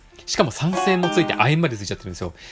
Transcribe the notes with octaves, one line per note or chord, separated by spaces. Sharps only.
C#4 F4 F#4 G#5
G#3 D#4 G4